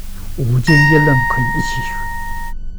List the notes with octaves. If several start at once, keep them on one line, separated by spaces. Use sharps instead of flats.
A#5 A#6